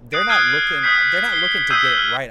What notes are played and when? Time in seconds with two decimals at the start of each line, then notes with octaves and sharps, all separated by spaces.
0.12 D#6 F#6 C7 D7
0.29 D#6 F6 F#6 G#6 C7 D#7
0.83 D#6 F6 G6 B6 C7
1.32 C7 G7
1.71 D#6 E6 G6 B6 C7 D#7
1.98 F6